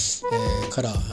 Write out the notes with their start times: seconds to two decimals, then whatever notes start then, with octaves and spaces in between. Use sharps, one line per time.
0.24 B4
0.31 A#4
0.38 B4